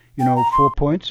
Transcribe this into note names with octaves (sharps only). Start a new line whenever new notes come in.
G5
A#5
C6